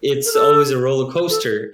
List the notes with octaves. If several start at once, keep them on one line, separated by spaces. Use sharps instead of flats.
A#4
A4
A4